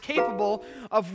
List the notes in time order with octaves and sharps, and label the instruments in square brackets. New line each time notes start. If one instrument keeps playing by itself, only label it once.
[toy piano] D#4 F#4 G#4 B4 F5 A#5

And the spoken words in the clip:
capable of